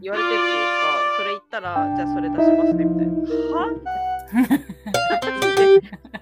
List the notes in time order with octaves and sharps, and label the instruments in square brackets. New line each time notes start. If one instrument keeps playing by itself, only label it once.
[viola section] F4 [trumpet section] D5
[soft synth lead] D4 [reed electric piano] G5
[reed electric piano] D#4 E4 [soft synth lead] E5
[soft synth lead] F3
A#4
F#5
[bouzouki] F5
C4
G4
G4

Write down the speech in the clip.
言われてっていうかそれ言ったらじゃあそれ出しますねみたいな。は？みたいな。マジで？